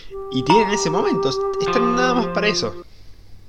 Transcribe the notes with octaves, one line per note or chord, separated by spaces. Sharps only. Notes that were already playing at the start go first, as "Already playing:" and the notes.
G4
A#5
F3